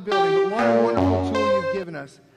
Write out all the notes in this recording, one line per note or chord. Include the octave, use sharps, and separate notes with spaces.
G4
A#2
F#2
C5